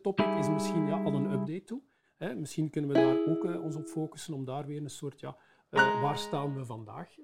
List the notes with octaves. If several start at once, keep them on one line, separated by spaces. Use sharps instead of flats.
G3 D#4 E4 G4 G#4 E5
E4 G#4
G#3 A#5 F#6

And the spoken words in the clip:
topic, is misschien ja, al een update toe. Hè. Misschien kunnen we daar ook eh, ons op focussen om daar weer een soort, ja, eh, waar staan we vandaag